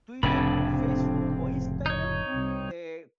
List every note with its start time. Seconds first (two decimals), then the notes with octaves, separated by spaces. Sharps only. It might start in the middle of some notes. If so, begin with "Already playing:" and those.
0.23 F1 F2 A2 C#3 C4 D4 B5
1.86 D#4 C#5
2.27 C2 C4